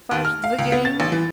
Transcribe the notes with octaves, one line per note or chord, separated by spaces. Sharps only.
D#2
F6
F5
C#2
B3
A6
A1
E3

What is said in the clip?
Faz devagarinho